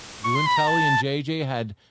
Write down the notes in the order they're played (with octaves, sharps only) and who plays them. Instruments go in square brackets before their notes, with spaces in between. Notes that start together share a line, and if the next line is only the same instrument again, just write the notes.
[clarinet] C#6
C6
B5
A#5
A5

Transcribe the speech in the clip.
You and Tully and JJ had